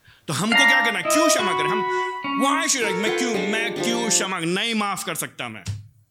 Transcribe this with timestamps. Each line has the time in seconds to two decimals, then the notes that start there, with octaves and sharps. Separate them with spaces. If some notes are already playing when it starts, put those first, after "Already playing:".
0.52 D4 F5 A#5
1.05 E4 D#5
1.39 F#4 B5
2.24 C#4
2.82 A4 A#4 C#5
3.06 F4 B4 F#5 G5
3.34 G3 G#3 D4
3.76 F3 G3 D4
3.94 A5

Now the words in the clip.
तो हमको क्या करना क्यों क्षमा करें? हम वहाँ शुड मैं क्यों मैं क्यों क्षमा, नहीं माफ़ कर सकता मैं?